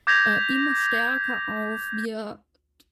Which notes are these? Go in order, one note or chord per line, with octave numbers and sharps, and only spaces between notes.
D6 G6 G#6 A#6 B6 F7